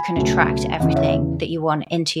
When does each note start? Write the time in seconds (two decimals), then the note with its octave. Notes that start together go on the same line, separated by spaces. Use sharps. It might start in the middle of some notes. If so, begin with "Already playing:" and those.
Already playing: G#5 B5
0.16 C#2 B2 F#3 A3
0.80 E2 C#3 E3 D#5 F#5
0.90 F#5
0.95 C#5 E5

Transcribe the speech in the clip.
can attract everything that you want into